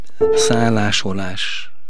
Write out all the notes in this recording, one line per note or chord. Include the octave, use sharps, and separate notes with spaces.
A4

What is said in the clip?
Szállásolás,